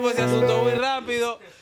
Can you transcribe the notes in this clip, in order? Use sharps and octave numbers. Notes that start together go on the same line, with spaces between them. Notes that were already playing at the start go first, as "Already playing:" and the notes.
Already playing: B3
B2
B3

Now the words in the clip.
Pues se asustó muy rápido.